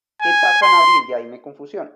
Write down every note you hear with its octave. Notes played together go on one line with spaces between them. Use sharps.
G#5
C6